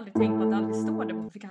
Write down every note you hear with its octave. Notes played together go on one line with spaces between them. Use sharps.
A2 A4